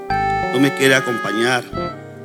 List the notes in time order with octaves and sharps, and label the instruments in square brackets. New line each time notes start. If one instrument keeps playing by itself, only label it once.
[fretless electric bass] G#1 [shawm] A4 [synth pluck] G5
[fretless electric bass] F#3
[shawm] G#4
[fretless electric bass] E1 F3 [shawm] E5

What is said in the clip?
No me quiere acompañar.